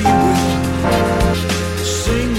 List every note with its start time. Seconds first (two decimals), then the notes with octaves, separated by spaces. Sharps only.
0.05 C2 C3 F3 G5
0.84 G2 F3 A#3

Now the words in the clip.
you will sing